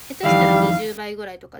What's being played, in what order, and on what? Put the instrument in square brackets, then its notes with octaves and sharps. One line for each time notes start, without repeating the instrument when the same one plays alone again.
[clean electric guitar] F2 D#3 E3 [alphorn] G3 [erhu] F5